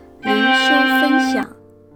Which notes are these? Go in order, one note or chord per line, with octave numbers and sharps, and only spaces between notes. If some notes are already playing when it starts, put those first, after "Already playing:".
C4 G5